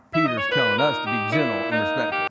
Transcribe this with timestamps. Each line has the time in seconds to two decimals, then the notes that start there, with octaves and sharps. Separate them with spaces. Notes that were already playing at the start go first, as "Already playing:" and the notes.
0.13 E5
0.25 D#5
0.37 C#5
0.49 A#2 B4
0.76 A#4
0.90 D#4
1.03 G4
1.30 A#2 E4
1.70 A#3 D#4
2.10 D#3 G4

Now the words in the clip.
Peter's telling us to be gentle and respectful.